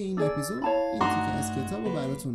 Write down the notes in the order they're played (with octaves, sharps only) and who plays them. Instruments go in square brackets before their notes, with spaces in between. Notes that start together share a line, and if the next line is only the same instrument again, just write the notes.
[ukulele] D4 G#4 D5 [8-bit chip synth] E6 A6
[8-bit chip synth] E4 F5 [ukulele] C#5 A5 B5
[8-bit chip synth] G2 A3 [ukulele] D4 D#4 [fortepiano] F#4 A#5 C6
[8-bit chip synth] C#3 F#3 A#3 [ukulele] B4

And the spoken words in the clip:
این اپیزود این تیکه از کتاب رو براتون